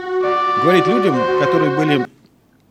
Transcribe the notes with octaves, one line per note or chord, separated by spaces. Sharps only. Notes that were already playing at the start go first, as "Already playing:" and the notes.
Already playing: F#4
D5
F#4
C5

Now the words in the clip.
Говорить людям, которые были